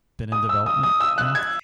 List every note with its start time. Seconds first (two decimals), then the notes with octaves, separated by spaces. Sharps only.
0.32 D#6
0.49 E6
0.66 D#6
0.83 D#6
1.00 E6
1.18 F#6
1.35 G#6